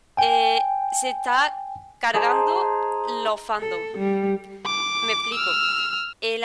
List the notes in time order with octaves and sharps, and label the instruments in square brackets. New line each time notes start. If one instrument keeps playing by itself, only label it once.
[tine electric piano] G5 G#5
[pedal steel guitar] D#4 G#4 C5 A5 D6
[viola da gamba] A4
G3
[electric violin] D6
E6 F6